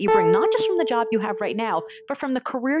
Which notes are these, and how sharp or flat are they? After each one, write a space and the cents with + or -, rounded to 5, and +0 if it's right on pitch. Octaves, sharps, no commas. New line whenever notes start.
A4 +5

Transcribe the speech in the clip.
you bring, not just from the job you have right now, but from the career